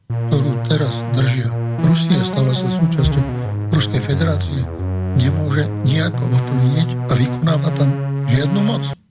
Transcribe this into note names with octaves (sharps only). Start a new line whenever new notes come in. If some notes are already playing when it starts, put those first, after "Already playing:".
A#2
A#2
E3
F#3
G#3
F#3
E3
D#3
C#3
B2
G#2
F#2
E2
F#2
G#2
B2
C#3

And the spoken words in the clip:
ktorú teraz držia Rusie, stala sa súčasťou Ruskej federácie nemôže nejako ovplyvniť a vykonáva tam žiadnu moc.